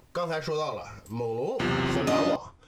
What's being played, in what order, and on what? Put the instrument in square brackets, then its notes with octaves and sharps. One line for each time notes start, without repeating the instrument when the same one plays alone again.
[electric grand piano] B1 E2 C3 [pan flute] F4
[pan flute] C#4 [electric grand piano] D4 F4 [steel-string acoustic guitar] D#5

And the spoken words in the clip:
刚才说到了猛龙和篮网。